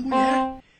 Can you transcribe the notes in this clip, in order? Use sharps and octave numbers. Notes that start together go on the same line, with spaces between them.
C4